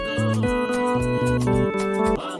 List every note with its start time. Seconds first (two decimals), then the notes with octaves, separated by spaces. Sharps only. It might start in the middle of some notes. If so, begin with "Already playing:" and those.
Already playing: C#5
0.18 A2
0.43 B3 B4
0.69 B3
0.95 B2
1.21 B2
1.47 G3 A4
1.74 G3
1.99 A3